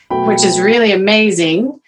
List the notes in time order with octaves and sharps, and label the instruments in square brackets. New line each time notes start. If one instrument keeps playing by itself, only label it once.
[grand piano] B2 F#3 A3 G5 B5